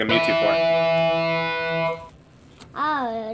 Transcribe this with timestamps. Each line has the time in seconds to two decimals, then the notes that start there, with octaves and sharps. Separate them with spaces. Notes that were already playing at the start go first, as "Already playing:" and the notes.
0.09 B4 E5